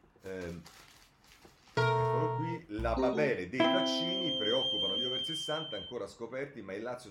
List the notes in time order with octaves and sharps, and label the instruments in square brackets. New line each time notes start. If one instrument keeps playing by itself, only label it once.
[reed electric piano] B2 [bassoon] A3 [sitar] A#4
[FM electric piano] A#1
C4 G4 A#5
A3 F#4 A5
A6
[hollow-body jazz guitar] C4 E4 [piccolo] G7